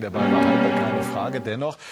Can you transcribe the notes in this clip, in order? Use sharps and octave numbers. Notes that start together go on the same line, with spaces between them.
B2 G3 A#3 C#4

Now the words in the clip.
Der Ball war haltbar, keine Frage. Dennoch,